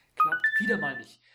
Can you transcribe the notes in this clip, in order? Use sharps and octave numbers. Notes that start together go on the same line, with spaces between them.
D#6
F#6
A6
A6